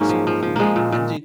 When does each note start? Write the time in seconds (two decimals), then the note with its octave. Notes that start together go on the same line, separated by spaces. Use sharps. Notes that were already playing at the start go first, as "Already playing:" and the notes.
Already playing: G#2 F#3 A#3 C#4
0.09 F3
0.27 F3
0.43 F3
0.56 F3 G#3 A#3
0.76 A#2
0.92 A#2